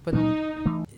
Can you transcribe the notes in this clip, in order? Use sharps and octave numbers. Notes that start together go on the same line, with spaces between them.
A#2 F#3 A#3 C#4 D#4
E3 A3